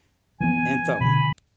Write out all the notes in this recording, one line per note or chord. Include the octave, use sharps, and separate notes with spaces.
E3 F3 B3 G#5
B2 D3 B5